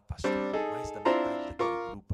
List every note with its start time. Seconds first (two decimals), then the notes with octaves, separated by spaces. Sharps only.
0.24 G3 C4 D4
0.53 D#4 G#4 A4
1.05 C4 D4 E4 F4 C5 A#5
1.59 F4 A#4 C#6 D6